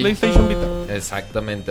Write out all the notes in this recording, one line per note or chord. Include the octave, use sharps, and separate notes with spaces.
F3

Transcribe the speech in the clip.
PlayStation Vita. Exactamente.